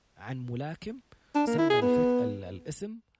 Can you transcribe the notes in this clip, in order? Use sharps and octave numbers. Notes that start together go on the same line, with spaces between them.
D4
A#3
E4
G#4
B3